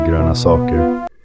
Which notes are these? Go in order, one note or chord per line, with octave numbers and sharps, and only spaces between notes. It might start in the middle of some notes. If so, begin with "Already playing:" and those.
Already playing: E4
B2
B3
F4